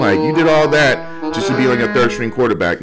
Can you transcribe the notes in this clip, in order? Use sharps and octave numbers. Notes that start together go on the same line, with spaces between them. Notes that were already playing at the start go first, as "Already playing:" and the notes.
Already playing: D#3
E3
D#3
E3
G3
E3 G#3